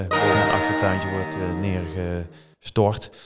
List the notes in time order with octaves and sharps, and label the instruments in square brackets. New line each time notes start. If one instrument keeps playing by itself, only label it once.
[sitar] D#2 A#4 D#5